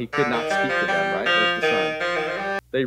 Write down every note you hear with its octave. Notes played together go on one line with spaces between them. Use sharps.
D3
D#3
G3
F3
G3
F3
D#3
F3
D#3
F3
G3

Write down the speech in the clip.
he could not speak to them, right? There's the sign. They